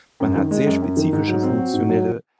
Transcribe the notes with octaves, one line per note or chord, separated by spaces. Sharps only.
F#2
D#3
G#3
F#2
F#2
D#3
G#2
F#3
C4
F#4
G#2
F#3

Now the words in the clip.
man hat sehr spezifische funktionelle